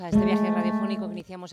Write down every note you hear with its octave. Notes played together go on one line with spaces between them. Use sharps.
G#3 A3